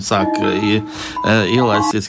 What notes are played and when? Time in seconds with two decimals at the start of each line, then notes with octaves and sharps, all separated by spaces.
0.19 D#4 E4 D#5
0.42 A5 E6
1.16 B5
1.58 F5 G#5
1.73 D#4 F5 C6 C#6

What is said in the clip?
sāka ie, ielaisties